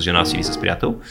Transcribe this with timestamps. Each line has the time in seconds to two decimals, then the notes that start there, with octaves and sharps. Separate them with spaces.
0.16 G#2 D#3 A#3 F#4 A#4
0.45 F4 G#4